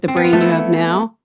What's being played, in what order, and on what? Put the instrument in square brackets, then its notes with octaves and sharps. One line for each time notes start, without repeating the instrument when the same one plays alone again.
[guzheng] C4
B3
F4
A3
E4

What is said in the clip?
the brain you have now?